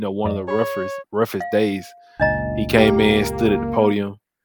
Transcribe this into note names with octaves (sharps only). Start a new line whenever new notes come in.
F#2 D5 D#5
G#4 C#5 B5
F5
F#1 C#2 A#2 D4 D#5 A#5
A#3 G4